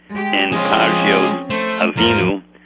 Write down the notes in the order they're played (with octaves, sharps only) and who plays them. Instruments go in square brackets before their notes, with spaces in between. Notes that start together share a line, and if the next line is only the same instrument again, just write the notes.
[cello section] G#3 G4
[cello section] F3 C4 C#4 [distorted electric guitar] G#3 F4 [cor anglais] G#4
[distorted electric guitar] A3 [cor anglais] C5
[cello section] E2 G#2 [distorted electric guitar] F3 [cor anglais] A#4